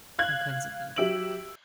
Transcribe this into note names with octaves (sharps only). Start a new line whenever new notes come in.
F5 F#6 G#6
F#3 G4 E5 E6 D7 F#7